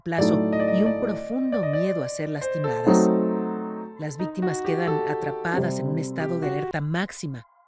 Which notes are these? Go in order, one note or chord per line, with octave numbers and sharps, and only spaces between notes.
A2 F#3 A3 D#4 D5
D#5
D5
D#5
D5
D5
D#5
D5
C5
A4
F#3 A3 C4 D#4
D#4
F#4
G4
A4
C3 G3 C4
G4
F#4